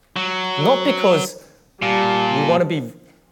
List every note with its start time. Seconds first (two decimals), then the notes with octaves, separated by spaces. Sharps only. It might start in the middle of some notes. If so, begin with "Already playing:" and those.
0.16 F#3
1.82 A#2 G3 A5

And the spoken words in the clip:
not because we want to be